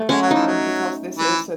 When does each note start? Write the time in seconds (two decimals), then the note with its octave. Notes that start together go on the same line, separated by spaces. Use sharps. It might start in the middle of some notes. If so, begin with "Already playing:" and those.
Already playing: A3
0.09 G#3 C#4
0.21 F#3
0.31 E3 D#4
0.46 F#3
1.18 E3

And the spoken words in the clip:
Um, because this is uh,